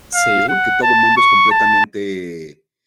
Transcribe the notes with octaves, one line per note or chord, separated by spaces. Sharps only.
F5
F#5
A5
C#6
A5